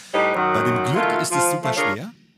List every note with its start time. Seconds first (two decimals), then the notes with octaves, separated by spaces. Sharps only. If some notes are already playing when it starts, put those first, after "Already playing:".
0.13 A2 G3 D#4 B4 C#5 D#5
0.34 F#2 D#3 F#3
0.94 D#3 F#3 A3 E4 F4
1.30 F3
1.62 F3 A3
1.76 D4 F4 G#4 A#4 C#5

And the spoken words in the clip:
bei dem Glück ist es super schwer,